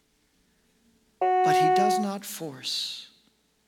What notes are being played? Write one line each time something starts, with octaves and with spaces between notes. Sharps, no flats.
F#4